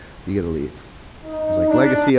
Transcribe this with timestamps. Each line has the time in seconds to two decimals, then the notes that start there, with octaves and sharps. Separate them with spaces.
1.24 D#4
1.69 D4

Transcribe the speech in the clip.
you get to leave. It was like legacy.